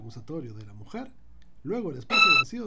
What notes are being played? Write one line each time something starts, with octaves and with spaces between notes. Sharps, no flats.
E6